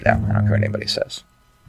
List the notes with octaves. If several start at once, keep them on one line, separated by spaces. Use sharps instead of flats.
A2
E2
G#2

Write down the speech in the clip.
though. I don't care what anybody says.